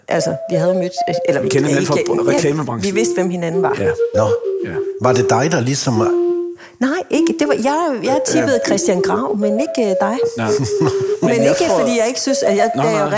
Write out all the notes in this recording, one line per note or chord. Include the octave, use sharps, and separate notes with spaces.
C#5
E5
C#5
C#5
F5
C5
C5
G4
F4
F4
F4
F4
G4
G#4
A#4
A#4
C5
A#4
G4
F4
G4
G4
F4
E4
G#4
C5
E5
C#5
E4
F4
G4
G#4
G#4
C#5
E5
C#5
A#4
G#4
G#4
G4
G4
G#4
E5
C#5
E5
C#5
E5
F5